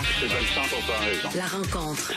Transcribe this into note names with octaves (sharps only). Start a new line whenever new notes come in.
A#3
G#3
G#3
G3
G3
G#3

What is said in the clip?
Je te donne 100 raison. La rencontre.